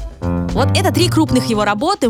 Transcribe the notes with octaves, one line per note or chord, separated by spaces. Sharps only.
F2
G2
A#2
C3